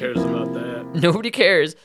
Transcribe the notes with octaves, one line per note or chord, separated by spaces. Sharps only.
C3 F3 A#3 E4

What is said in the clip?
cares about that. Nobody cares.